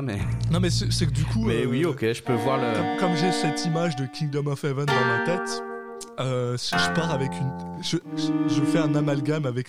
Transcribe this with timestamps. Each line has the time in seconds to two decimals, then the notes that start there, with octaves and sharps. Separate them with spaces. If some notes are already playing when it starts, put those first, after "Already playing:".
0.18 A#1 A2 C3
2.26 A#3 D4 F#5
4.88 A#3 G4 A#4 A5
6.72 F2
8.06 D#3 D4